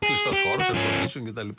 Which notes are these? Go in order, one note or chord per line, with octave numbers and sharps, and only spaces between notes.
G#4
G4
F#4
F3 C#4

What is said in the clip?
Κλειστός χώρος, air condition κτλ.